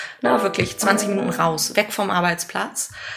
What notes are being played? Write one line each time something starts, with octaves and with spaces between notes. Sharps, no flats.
E4 G4 G#4 B4 D5 G#5
G#3 A3 B3 D#4 D5 F#5
B3 G#5